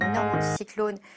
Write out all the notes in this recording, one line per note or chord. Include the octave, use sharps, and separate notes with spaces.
G#2 A#6
G#3
D#3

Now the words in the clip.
énorme anticyclone,